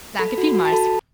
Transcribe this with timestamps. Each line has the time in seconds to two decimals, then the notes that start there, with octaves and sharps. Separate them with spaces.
0.19 A4 B5
0.38 F#4
0.55 F#4
0.65 A5
0.72 A4 B5